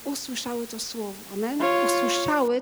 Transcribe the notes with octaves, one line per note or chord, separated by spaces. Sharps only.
F4 C#5